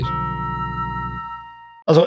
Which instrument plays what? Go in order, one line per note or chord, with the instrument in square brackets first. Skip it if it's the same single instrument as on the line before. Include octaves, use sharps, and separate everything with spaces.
[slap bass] B1 D3 F3 [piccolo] A#5 [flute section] E6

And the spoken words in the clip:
ist. Also